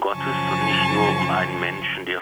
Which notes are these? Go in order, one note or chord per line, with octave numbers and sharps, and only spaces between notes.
F#2 C#3 F3 G#5 A5 C#6